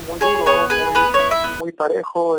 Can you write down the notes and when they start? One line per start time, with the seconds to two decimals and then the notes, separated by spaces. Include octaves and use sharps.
0.21 G#4 C#5
0.46 B3 C#5
0.70 G#4 B4
0.95 B3 B4
1.14 E4 C#5
1.31 E5
1.44 B3